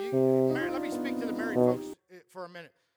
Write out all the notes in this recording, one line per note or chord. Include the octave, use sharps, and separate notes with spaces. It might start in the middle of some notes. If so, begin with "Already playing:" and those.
Already playing: G4
C3
D#4
F4
D#4
D4
B3
C4
D#4
F4
B2 D#4
G4